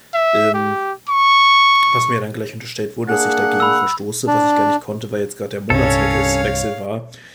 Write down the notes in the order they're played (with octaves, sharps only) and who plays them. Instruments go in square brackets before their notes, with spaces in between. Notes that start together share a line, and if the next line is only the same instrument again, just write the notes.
[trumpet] E5
G4
C#6
[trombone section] A#3 D4 G#4 [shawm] F#5
[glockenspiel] B5 E6
[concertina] D4
[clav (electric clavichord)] C2 G2 [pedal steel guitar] C#4 A4 [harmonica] C#5 F5